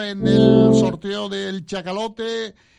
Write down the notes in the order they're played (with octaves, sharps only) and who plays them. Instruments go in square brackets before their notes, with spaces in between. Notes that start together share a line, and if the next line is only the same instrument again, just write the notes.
[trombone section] C2 C3 A3